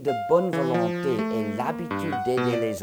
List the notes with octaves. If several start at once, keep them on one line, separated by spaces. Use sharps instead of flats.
F5
E3
F3
A3
A#3
G2
F#5
B2
D5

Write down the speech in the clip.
de bonne volonté et l'habitude d'aider les